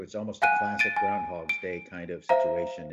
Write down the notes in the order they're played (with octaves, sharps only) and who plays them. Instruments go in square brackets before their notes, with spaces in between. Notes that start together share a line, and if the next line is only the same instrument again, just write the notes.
[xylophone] F5 F#5 G#5 F#6 D#7
A6 D7 D#7
G#5
D7
C5 E5 F5 A#5